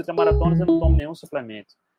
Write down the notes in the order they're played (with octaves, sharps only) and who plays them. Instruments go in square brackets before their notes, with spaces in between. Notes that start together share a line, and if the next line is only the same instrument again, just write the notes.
[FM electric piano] G#4
C2
E3
E4
C#2